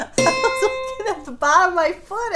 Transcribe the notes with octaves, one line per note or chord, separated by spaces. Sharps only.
C5